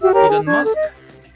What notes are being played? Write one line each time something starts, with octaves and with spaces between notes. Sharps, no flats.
F#4 G4 E5 E6
G4 A#4 C#5 A#5
G#4
D4 D5 C#6 G#6
A4
D#5